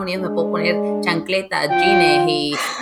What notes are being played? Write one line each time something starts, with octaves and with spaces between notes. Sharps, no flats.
G#3 D4
F3 D4 F4 G5